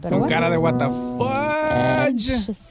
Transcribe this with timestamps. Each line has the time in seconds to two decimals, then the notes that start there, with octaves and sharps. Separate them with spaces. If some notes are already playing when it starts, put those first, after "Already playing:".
0.10 B2 A#3
0.37 B2 A#3
0.64 B2 B3
0.92 B2
1.20 A2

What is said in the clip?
Pero con bueno. cara de what the fudge.